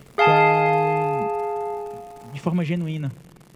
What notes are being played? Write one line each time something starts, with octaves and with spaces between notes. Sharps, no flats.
G#4 F5 G#5 A5